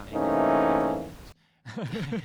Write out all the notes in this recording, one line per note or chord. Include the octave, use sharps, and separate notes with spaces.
C3 E3 A3 A#3 C#4 D#4